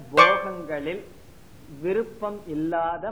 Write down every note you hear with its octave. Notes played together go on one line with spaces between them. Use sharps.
C5 D5 C#6 D6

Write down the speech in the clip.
போகங்களில் விருப்பம் இல்லாத